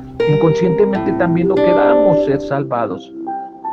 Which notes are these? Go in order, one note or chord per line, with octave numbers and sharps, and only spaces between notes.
A#4
A2
D4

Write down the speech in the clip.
Inconscientemente también no queramos ser salvados.